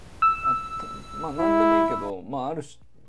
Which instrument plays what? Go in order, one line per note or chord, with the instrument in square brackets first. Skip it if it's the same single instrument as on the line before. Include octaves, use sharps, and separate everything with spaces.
[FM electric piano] E6
[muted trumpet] E4